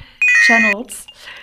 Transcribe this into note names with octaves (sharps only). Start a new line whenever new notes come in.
D#7
B6
A#6
C7